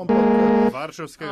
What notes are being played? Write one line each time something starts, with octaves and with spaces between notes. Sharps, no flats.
G#3 A#3